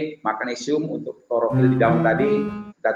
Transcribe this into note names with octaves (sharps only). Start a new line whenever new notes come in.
C3
E3
G#3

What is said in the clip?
magnesium untuk klorofil di daun tadi, kita